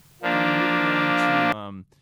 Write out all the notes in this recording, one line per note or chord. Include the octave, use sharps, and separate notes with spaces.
F3 A#3 D4 F4